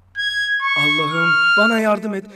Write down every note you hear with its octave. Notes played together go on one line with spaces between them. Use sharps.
G#6
C#6
F6